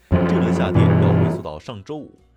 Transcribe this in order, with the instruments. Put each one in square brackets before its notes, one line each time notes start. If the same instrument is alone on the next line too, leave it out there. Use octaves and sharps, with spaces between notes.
[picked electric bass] F#2 F3
G2 B2 E3